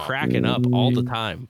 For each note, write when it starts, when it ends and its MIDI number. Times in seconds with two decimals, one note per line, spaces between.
0.21 0.55 35
0.57 1.07 47